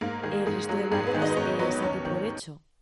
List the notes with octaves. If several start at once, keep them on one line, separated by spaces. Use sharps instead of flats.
G#2 A#3 A#4
D#3 G#3 G#4
G#2 G#3 G#4
F#3 G#3 G#4
G#2 G#3 G#4
B3 B4
D#3
D#4 D#5
B4
G#2 C#4 C#5
F#3 B3 B4
D#2 C#4 C#5
D#3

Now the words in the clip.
el resto de marcas eh, saque provecho.